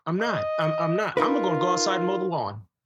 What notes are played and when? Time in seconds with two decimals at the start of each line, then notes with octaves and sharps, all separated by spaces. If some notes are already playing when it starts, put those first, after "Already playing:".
0.21 D#5
1.17 D#4 F4 A#4 B4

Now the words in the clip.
I'm not. I'm I'm not. I'm gonna go outside and mow the lawn